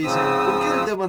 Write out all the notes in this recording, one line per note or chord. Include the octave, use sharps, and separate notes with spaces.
G#2 C#3 F3 C4 D#6 E6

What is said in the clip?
dice, ¿por qué el tema